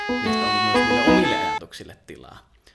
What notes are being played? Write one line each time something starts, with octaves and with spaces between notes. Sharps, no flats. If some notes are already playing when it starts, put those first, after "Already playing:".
Already playing: G#4
B3
A3 F#4
B3 G#4
B3
B3 D#4
A4